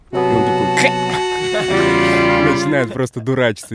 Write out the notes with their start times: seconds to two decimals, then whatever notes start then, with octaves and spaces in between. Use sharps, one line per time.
0.13 C3 F#3 B3 F#4 A5
1.70 E2 C#3 G3 F4 A6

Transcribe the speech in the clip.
и он такой... Начинает просто дурачиться.